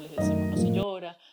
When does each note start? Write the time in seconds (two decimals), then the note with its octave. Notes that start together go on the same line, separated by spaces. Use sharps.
0.18 F#2 D#3 A3 D#4 D#5
0.56 A2 F3 A#3